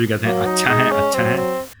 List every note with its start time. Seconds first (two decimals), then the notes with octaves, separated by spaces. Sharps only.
0.23 F#3 A#3
0.46 D#4
0.68 G#3 D#4
0.91 C#4
1.14 F#3 C4
1.37 C4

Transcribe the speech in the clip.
जी कहते हैं अच्छा है अच्छा है।